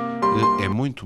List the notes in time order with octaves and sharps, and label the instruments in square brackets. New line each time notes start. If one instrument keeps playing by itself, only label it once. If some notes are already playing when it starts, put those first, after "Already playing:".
Already playing: [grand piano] C3 A#3 D6
G3 C6
C6